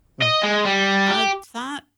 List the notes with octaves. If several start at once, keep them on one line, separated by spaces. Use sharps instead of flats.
D#5
G#3
G3
G4